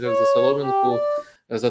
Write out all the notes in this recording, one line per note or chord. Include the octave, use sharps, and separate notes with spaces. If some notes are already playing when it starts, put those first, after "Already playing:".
C#5
G4
D5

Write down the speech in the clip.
как за соломинку за